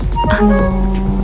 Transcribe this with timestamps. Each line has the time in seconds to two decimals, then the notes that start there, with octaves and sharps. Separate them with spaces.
0.16 A#5
0.27 D#5
0.38 G#4
0.49 C#5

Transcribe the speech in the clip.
あのー